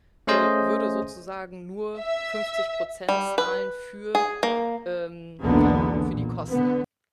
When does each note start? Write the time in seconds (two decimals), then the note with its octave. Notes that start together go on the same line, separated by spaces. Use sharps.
0.27 A3 C#4 G#4 C5 D#5
1.98 E5
3.08 G3
3.38 B4
4.15 G#4
4.43 A#3
5.42 B1 E2 D3 G#3 A#3 B3
6.08 A#2
6.50 D3 B3